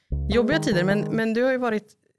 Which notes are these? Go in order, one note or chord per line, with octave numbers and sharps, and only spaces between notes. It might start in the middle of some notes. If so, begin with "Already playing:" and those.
C#2
G#3
D#3
D#3
G#3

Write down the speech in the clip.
jobbiga tider, men, men du har ju varit,